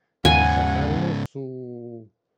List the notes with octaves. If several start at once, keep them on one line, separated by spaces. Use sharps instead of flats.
D#2 G#2 C#3 F#5 G#5